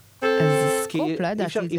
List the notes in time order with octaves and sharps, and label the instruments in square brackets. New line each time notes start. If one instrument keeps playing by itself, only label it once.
[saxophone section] C4 A4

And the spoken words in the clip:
אז סקופ, לא ידעתי אפשר, את זה.